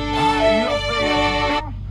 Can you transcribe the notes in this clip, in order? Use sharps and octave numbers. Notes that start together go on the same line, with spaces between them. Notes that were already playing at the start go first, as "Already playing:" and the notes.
Already playing: D4 A4
A5
E5
D5
D4 F#4 A4